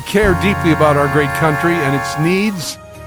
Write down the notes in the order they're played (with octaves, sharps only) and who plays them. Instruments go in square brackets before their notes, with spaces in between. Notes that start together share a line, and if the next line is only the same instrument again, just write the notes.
[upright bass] F2 C#3 [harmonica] F4 A4 G5 [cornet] C#5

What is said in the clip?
care deeply about our great country and its needs